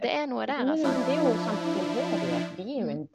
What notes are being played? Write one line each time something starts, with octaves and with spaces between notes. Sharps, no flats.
F3 D4 E4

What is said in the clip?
Det er noe der, altså. Men det er jo sånn tilhørighet. Vi er jo en mm.